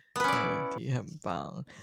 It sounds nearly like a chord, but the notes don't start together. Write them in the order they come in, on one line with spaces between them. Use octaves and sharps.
B3 B4 C#4 D5 E4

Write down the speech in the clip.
没问题，很棒。